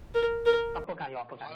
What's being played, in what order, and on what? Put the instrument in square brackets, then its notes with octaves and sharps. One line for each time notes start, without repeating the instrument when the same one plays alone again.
[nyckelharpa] A#4
A#4